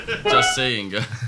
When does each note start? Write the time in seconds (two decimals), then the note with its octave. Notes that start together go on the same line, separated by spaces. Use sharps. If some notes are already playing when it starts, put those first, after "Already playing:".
0.25 G#4
0.31 E5
0.37 F#5